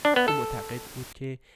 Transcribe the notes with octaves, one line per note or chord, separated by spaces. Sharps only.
D4
B3
A4